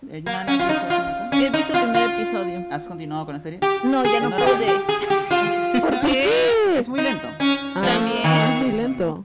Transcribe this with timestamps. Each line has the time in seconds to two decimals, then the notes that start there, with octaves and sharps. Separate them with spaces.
0.26 A#3
0.47 C#4
0.60 F4
0.69 D#4
0.90 F4
1.32 C#4
1.53 D#4
1.74 F4
1.95 F4
3.62 G4
4.05 G#4
4.38 G#4
4.46 G4
4.68 G4
4.89 G#4
5.10 G4
5.31 F4
6.98 D#4
7.40 C#4
7.83 F3
8.24 D#3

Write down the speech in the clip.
Eh, ¿Nana has visto Oshinoko? He visto el primer episodio. ¿Has continuado con la serie? No, ya no pude. ¿Por qué? Es muy lento. Ah, También. Es muy Sí, lento.